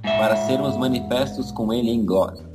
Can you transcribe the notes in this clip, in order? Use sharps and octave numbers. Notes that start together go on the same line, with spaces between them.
G#2 E5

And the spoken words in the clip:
para sermos manifestos com Ele em glória.